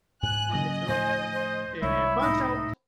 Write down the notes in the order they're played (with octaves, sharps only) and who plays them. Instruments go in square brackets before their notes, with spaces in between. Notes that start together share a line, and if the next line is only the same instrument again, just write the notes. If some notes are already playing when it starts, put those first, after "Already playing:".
[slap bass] G#2 [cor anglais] G#5 [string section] F#6
[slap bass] C#3 F#3 A#3 [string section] D#5
[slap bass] D2 A2 F3 [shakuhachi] C5
[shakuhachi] C5
[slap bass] C2 G3 G#3 [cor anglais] E4 [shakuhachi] C#5
[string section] A2 [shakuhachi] D#4